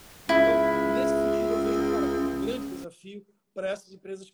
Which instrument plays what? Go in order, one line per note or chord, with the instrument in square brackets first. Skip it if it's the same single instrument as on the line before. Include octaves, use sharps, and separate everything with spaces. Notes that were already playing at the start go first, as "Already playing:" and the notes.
[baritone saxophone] C#2 [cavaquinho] E4